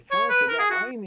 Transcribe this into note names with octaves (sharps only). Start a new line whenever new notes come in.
C#5
B4
A#4
G#4
F#4